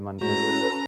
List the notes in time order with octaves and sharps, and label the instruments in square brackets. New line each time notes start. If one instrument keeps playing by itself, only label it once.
[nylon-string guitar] A2 G#3 [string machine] C#4 A4 B4 [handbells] F#4 [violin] A#5